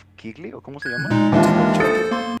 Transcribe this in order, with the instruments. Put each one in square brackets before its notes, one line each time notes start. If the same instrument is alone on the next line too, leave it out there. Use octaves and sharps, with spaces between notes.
[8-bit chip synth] F#6 G#6
A#2 G#3 D#4
[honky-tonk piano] D#2 E4 F4 [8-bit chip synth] E3 G#3 D4
[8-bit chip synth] A4 C5 [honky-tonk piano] D#6 A6 C#7
[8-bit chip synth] A#3 C6